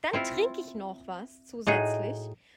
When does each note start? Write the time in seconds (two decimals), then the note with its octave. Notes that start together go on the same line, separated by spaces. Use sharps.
0.13 C4 E4 F4
1.67 A2 D#4 F#4 G#4